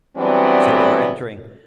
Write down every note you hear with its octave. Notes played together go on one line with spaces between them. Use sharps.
E3 F#3 G3 B3 C4 D4